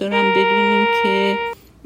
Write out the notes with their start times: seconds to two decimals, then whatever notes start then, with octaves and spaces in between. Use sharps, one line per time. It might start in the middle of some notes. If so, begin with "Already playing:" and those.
0.12 A#4